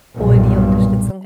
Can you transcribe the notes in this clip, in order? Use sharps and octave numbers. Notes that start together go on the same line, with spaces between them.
B1 G2 A#2